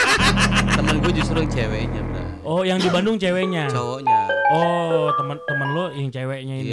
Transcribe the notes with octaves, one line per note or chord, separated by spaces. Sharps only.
E1 G3
G#4
A4
A5
C#5
G#5
E5
B4
D6
D5
B5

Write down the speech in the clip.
Temen gue justru yang ceweknya, Bray. Oh, yang di Bandung ceweknya. Cowoknya. Oh, teman-teman lo yang ceweknya ini.